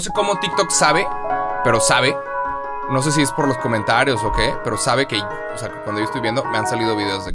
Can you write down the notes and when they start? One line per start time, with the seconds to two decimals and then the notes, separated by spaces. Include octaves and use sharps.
0.09 G#5
0.15 C#4 A#5
0.35 G#4
0.53 C#4 B5
0.72 B4
0.80 F#5
0.91 C#4 G#5
1.11 G#4
1.24 E5
1.30 C#4 F#5
1.49 B4
1.68 C#4 C#5
1.87 G#4
2.06 C#4
2.25 B4
2.45 C#4
2.64 G#4
2.82 C#4
3.02 B4
3.20 E5 A#5
3.40 D#4
3.59 G#3 A#5
3.78 A#4
3.97 E5 B5
4.16 D#4 A#5
4.25 B5
4.35 G#3 C#6
4.54 A#4
4.73 E5 C#6
4.92 D#4
5.11 G#3
5.30 A#4
5.49 E5
5.69 D#4
5.87 G#3 C#6
6.02 B5
6.07 A#4
6.14 A#5
6.25 D#4 G#5
6.44 F#4 A#5
6.63 D#4 F#5
6.83 A#4 A#5
7.02 D#4 B5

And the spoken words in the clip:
sé cómo TikTok sabe, pero sabe. No sé si es por los comentarios o qué, pero sabe que, o sea, que cuando yo estoy viendo, me han salido videos de